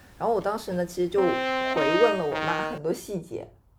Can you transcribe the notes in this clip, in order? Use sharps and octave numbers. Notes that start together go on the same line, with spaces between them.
C4
D#4
D#3